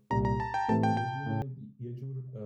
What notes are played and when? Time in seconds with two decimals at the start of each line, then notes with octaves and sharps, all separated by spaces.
0.10 C2 A#2 G3 A#5
0.25 A#5
0.40 A5
0.54 G5
0.68 A2 E3 A3 C4 G4 A5
0.83 G5
0.97 G5
1.26 A2